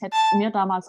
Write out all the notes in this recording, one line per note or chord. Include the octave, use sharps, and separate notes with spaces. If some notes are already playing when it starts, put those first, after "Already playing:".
A5